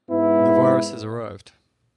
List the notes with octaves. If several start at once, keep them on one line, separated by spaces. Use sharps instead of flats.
G#2 B3 E4